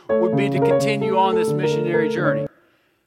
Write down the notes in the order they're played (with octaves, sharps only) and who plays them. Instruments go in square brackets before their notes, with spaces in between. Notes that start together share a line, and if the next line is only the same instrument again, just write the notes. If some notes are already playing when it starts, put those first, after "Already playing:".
[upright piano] A3 C#5
C#3
C#3
A#4
C#5
C#3
A3 A4
A3
A4
D3
A#4
A3
A3 A#4
D3
C#5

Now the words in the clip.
would be to continue on this missionary journey.